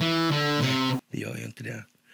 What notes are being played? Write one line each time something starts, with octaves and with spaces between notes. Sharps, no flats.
E3
D3
C3